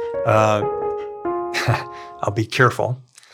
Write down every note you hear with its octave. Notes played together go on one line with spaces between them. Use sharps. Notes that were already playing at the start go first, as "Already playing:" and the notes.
Already playing: A#4
C#5
C#5
B4
G#4
A#4
G#4
F4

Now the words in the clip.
Uh, I'll be careful.